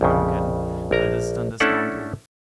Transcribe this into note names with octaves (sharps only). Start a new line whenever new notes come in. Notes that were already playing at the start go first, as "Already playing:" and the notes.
A#1 F2 C#3
A#1 A#4 A#5
A3 C#4 D4 E4 A4 F#5